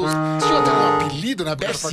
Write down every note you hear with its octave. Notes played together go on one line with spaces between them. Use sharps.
D#3
D3 G#4 A#4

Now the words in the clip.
Você tinha até algum apelido na Bessa?